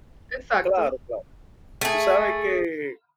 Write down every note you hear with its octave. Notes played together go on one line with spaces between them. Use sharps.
A3 G#4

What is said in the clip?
Exacto. Claro, claro. Tú sabes que